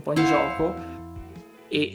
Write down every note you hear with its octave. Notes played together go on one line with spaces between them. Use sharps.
E4 C5 F5 F#5